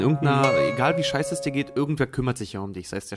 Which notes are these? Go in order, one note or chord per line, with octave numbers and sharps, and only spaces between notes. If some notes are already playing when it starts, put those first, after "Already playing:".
Already playing: C#3
C#5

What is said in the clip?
irgendeiner, Mhm. egal wie scheiße es dir geht, irgendwer kümmert sich ja um dich, sei es der